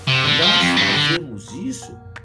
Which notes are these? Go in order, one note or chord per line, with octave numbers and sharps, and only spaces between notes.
C3
D3
F3
F2
G2
D3